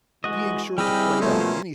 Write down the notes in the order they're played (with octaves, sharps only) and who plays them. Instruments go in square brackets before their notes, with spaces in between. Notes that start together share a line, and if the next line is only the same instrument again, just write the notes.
[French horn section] E3 G#3 [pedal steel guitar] F#4 D#5
[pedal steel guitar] G3 C4 D#5 [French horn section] E4 G#4 [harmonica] G4 B5 F6
[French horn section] B2 [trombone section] F3 A3 [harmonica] A#3 C#4 C5